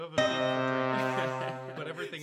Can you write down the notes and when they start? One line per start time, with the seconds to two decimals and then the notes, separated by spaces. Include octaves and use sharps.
0.18 C3 C4 D#5